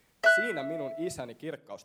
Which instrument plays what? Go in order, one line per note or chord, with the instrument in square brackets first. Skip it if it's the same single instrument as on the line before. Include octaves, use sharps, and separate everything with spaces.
[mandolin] E5 F#6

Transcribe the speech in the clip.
Siinä minun isäni kirkkaus